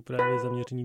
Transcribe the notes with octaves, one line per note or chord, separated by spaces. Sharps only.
B4